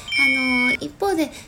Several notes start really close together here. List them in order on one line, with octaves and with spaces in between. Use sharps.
G7 D7 C#7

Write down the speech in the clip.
あの一方で、